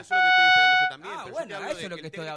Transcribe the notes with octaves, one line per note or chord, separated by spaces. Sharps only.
F#5